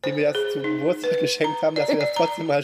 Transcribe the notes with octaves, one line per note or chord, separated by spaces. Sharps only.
C5
G#4
D#4
B4
A#5
D5
D5
A#5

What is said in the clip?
dem wir das zu Geburtstag geschenkt haben, dass wir das trotzdem mal